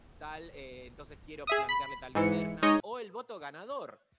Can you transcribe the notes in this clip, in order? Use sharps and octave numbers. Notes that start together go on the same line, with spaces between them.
G#4 E5 D#6
B5
G#2 E3 C#7
G#3 D#4 C#5 D#5